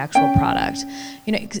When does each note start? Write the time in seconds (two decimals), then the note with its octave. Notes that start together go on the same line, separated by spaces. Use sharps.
0.15 C#4 G5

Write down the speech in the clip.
actual product. You know,